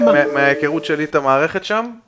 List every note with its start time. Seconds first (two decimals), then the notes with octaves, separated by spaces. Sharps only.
0.01 D5
0.13 D#4
0.25 A4